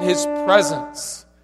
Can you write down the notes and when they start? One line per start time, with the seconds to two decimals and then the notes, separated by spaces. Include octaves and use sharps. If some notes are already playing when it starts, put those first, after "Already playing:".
Already playing: D4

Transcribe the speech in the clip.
his presence.